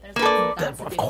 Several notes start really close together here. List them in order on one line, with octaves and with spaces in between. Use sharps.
A#3 B4 A4 D5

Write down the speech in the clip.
There's that's, that's a of big one.